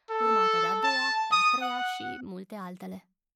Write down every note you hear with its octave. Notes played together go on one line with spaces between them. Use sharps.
A4
A5
D#6
F#5